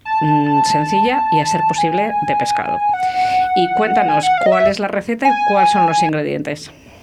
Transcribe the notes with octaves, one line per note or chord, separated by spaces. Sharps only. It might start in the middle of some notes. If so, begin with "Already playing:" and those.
A5
G#5
F#5
G#5
F#5
F5
D#5
E5
G#5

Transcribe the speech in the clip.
mm, sencilla y a ser posible de pescado. Y cuéntanos cuál es la receta y cuáles son los ingredientes.